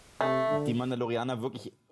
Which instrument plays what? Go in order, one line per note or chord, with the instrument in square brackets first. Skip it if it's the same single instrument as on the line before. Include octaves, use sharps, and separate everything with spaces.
[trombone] C3 [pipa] A3
[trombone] D3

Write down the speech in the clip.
die Mandalorianer wirklich